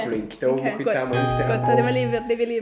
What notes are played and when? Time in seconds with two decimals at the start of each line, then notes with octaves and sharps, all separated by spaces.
1.13 B2 G#4 D#5 G5
1.63 G#5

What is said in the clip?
verlinkt. Da okay, mache ich jetzt auch mal Instagram Gut, die will, ich, die will ich